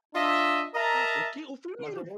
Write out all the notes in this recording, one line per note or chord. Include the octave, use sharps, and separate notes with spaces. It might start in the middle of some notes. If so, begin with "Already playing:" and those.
D4 F4 D#5 E5
A#4 D#5 E5 A5 A#5